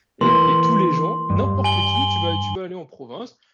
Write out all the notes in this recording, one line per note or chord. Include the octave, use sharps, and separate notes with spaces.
E3 A#3 C6
G2
G#5 F#7 G7